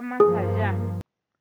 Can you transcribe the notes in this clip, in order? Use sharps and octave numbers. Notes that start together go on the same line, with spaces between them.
G2 F3 A#3 G#4